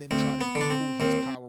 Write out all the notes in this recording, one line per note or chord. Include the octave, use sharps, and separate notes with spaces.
D2 C4
B3
D3
D4
C4
D#2 C4